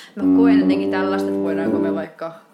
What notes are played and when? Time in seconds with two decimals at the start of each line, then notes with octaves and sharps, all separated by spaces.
0.21 F#2
0.61 F#2
0.71 G2
1.65 A2
1.72 G2